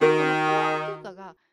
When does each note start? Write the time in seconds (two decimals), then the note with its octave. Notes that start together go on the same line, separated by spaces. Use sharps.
0.01 D#3 F#4 A#4